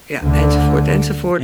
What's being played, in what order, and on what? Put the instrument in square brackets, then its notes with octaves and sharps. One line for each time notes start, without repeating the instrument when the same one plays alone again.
[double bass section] D2 D3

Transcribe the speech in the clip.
ja, enzovoort, enzovoort.